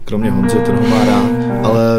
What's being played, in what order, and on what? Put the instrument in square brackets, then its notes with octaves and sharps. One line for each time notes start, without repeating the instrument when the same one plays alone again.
[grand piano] B2
A#3
B2
B2
B2
B2
G3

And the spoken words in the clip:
kromě Honzy, ten ho má rád. Ale